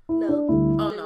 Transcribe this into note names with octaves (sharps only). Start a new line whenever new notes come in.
E4
D4
D2 D3 G3 E4